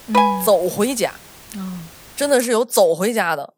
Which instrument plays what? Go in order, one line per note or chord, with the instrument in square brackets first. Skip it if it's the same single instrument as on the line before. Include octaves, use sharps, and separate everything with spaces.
[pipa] B4 G#5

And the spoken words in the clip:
嗯，走回家，哦，真的是有走回家的。